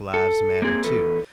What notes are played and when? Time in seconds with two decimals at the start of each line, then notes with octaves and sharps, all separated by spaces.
0.14 A4
0.62 A#3 C4 G#4
0.84 E2 A4 B4